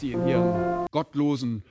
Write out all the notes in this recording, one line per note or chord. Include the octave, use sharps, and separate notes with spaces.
F3
F4
F4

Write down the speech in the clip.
sie in ihren gottlosen